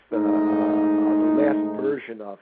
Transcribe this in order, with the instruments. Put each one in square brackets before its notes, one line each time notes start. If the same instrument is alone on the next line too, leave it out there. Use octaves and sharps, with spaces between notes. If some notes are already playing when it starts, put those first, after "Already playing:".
[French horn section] G#2 A3 D#4